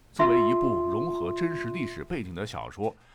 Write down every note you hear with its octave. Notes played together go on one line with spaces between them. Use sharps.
F4 E5 C6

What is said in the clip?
作为一部融合真实历史背景的小说，